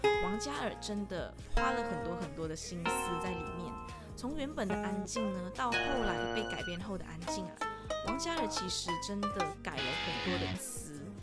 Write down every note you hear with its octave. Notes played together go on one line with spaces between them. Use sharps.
G#4
A#3
A#3 C4 F#4 A#4 C5 A5 E6
G#3
C5
A#2 F#4 D#5 G#5 F#6
D#4
A4
D#5
E4
D#4
A4
B5
D5
G4
G#4 B4
F#2